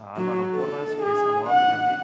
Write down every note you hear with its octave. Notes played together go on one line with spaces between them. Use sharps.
F#3
A4
G#4
F#5